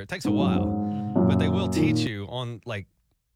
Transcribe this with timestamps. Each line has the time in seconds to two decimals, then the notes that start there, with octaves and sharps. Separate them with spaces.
0.25 G#2
0.40 F#2
0.55 G#2
1.16 F#2 A#2
1.76 A#2 D#3